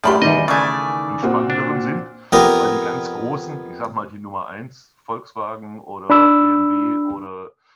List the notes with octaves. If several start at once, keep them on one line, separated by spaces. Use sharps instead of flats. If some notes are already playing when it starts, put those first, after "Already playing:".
F#2 A2 F3 A3 G4 D5 B5 C6
E2 D#3 G3 D#5
C#3 E3 A3 D5 G#5
A#2 C4 F#4
D4
F2 B3 G4 A#4 D#6
D4 B5 E6